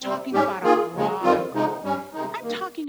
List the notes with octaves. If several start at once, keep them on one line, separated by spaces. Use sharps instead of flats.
C3 G3 C4
G#2 G3 C#4 G4
D#3 A#3 F4 G#4
D#2 C#3 G#3
F2 D#3 G3 C4 F4
C3 F3 G#3 D#4
G2 G3 C#4
C3 D#3 G#3 D#4
G2 D#3 A#3